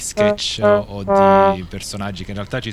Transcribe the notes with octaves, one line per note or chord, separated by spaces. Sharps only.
G#3
G#3
G3